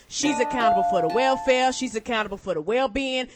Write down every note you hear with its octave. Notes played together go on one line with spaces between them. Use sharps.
D4 D#5
F5
A5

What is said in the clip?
She's accountable for the welfare. She's accountable for the well-being.